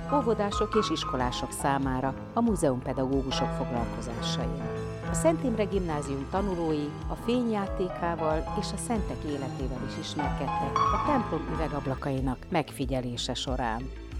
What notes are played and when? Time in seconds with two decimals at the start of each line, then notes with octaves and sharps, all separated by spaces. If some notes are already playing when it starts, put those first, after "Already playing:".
Already playing: E3
0.09 C6 D#6
0.30 A2
0.52 C6 D#6
0.73 D#3 C#6 E6
1.02 C6 D#6
1.16 G#2
1.30 G#5 C6
1.59 E3 F#5 A5
2.02 G#2
2.46 E2
2.88 E2
3.31 E3 E5 G#5
3.74 G#2
4.17 E3
4.60 A2
5.03 E3
5.46 A2
5.88 E2
6.32 E2
6.75 D#3
7.18 E2
7.61 D#3 C#5 E5
7.90 D#5 F#5
8.04 G#2
8.18 E5 G#5
8.47 E3 G#5 C6
8.90 A2
9.33 D#3
9.76 G#2
10.19 E3 F#5 A5
10.47 G#5 C6
10.62 A2
10.76 C#6
10.86 D#6
10.95 A5 C#6
11.05 E2 G#5 C6
11.48 E2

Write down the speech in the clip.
Óvodások és iskolások számára a múzeumpedagógusok foglalkozásain. A Szent Imre Gimnázium tanulói a fényjátékával és a szentek életével is ismerkedtek a templom üvegablakainak megfigyelése során.